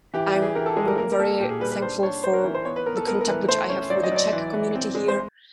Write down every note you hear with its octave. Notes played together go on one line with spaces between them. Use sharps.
E3 G4
G4
E3
G#4
E3 A#4
A4
G#3 G#4
A#4
A#3 A#4
A#4
A#3 A4
A#2 G4
G#4
G3 B4
B4
D4 C5
D4 C#5
D4 C5
A#4
E3
C5
B3 C#5
B4
B3 A#4
A4
B3 A#4
A#4
E3 B4
A3 C5
C#4 C#5
F#3 D5
D#5
F#3 D5
E3
E3
C4
G#3
C5